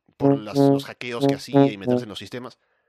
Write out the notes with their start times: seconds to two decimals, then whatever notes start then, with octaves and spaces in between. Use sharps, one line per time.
0.23 C#3
0.55 C#3
1.21 C#3
1.54 C#3
1.87 B2